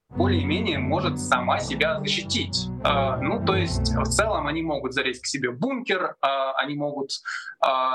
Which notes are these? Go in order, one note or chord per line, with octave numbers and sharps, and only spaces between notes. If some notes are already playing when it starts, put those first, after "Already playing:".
F#1 F#2 F#3 B3
F#2 F#3 B3
G1 F#2 D3 F#3 A3
F#2 F#3 B3
G1 G2 F#3
C2 C3 E3 A3
D2 D3 G3
F#1 F#2 E3
B1 B2 F#3
A1 A2 F#3 A3 C4
E2 B2 G3
G1 F#2 E3 A3 C4
C2 B2 A3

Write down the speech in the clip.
более-менее может сама себя защитить. Ну, то есть в целом они могут залезть к себе в бункер, они могут